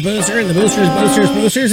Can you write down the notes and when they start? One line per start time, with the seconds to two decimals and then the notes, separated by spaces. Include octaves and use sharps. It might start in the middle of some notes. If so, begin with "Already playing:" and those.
0.18 C#4 D#5 A5
0.58 A#1 F#3 C4 C#5 G#5
0.98 C#4 C#5 D#5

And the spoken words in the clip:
booster and the boosters boosters boosters?